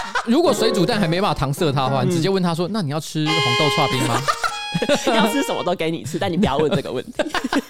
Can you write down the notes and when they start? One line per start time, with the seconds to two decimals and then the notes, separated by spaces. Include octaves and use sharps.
0.46 G#3 D#4 G4 G#4
0.57 F#4 A4 C5 C#5 E5
0.92 E3 F3
1.16 F4
1.57 E3 G3
1.85 E2 G#3 C#4 F5
3.26 G#4 C6
3.96 A#4
4.49 G#5
5.08 A#4